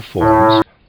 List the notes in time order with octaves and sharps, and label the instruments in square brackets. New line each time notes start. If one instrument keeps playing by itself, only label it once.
[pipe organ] A2